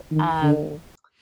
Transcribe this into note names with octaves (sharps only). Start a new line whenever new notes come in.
D#3
D3